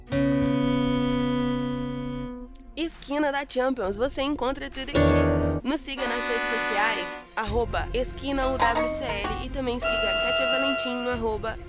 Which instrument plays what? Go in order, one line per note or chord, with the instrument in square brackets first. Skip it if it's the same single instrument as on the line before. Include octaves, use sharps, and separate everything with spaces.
[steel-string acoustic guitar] C#3 [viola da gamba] B3
[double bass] E2 D#3 [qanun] D4 C#5
[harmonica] B3 D4 F#4
[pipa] E5
D3 C4 A#5
D#4 A#5 C#6
A#4
F#4 G4
[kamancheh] E5 F6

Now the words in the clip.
Esquina da Champions, você encontra tudo aqui. Nos siga nas redes sociais, arroba esquinaUWCL e também siga a Katia Valentim no arroba